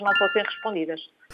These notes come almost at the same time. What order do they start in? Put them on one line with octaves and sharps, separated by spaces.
F6 A6 F7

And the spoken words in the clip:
não fossem respondidas.